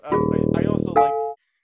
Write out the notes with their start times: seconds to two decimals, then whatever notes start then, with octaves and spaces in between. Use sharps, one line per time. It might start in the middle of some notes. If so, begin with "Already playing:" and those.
0.12 D#1 F4 G#4
0.96 A4 F5 G#5